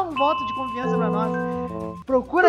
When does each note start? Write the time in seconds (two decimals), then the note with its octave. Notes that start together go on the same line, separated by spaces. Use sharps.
0.16 C6 E7 F#7
0.83 F3 B3 A4 G5
1.34 G6
1.70 A2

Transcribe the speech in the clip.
um voto de confiança pra nós. Procura